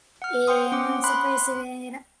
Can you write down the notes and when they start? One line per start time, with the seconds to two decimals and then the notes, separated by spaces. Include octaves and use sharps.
0.22 F#5 F6
0.47 C5 F#5 G5 C6 D#6
0.72 C#4 F#5 D6
1.04 B5 C6 F#6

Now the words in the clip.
E non saprei se, vera-